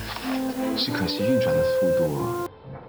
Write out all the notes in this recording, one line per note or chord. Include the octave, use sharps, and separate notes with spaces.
C4
C4
C4
D4
C5
F4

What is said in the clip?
只可惜运转的速度